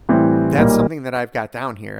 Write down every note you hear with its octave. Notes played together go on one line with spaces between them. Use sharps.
A2 E3 G3 C4
B1 A#2 G3 A#3 D#4